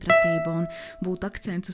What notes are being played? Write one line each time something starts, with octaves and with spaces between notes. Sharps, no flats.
E5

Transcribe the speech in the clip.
pratība un būtu akcents